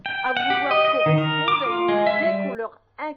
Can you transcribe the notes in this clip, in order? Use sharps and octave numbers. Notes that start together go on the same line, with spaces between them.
G5
F#5
G4
D#5
D#5
D#3
A#4
D6
F4
G#3
E5
G3